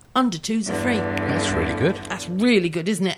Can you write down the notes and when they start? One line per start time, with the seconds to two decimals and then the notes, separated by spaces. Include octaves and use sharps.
0.65 E2 G2 D3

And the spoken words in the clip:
Under twos are free. That's really good. That's really good, isn't it?